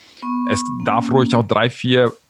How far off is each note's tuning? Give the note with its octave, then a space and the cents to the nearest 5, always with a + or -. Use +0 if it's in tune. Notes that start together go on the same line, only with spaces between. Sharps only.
B3 +0 C#6 -20
A#3 +10 C#4 +0